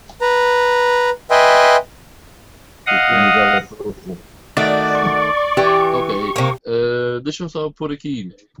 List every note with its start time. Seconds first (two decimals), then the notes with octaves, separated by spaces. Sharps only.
0.21 B4 A#5
1.31 B4 D#5 E5 G5 G#5 C6
2.87 D#5 F5 F#5 D#6
4.57 D#3 A3 F#4 D5
4.95 C#6
5.57 E3 G4
6.36 C3 A#3